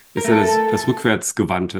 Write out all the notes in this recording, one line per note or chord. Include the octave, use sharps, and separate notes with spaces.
A#4
A3
A4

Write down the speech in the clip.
ist ja das, das Rückwärtsgewandte,